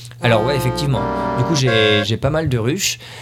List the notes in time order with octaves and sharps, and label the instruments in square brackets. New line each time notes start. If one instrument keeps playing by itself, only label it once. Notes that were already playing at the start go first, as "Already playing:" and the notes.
[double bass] B1 [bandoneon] F3
[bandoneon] F#2 G3 A#3
[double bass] G2 [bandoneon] C5 C#5 F5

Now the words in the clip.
Alors ouais, effectivement. Du coup, j'ai j'ai pas mal de ruches,